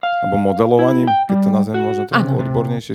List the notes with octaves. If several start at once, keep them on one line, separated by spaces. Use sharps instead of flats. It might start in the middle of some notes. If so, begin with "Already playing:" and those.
F5
E4
G5
G3
F#4
C3
C3